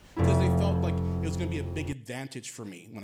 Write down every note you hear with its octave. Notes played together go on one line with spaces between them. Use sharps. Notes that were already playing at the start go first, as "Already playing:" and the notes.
F1 F2 B3 E4